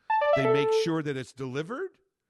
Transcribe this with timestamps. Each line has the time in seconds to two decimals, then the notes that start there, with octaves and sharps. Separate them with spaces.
0.10 A5
0.21 D5
0.33 E5
0.45 A4